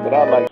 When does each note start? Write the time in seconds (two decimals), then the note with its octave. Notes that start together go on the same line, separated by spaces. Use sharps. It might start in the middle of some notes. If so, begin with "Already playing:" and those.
Already playing: A#2 G#3 D#4
0.14 D#5
0.20 D5
0.28 B4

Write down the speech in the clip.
But I like